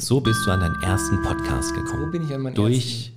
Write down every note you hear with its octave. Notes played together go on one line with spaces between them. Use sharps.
C#2 E3 D6 G6
E4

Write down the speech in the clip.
So bist du an deinen ersten Podcast gekommen. So bin ich an meinen Durch